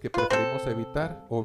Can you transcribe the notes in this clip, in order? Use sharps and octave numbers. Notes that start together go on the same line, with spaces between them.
F4 B4
C4 A4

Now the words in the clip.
que preferimos evitar o